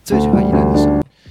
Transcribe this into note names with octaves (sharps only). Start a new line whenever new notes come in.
D2
G3
D2
D4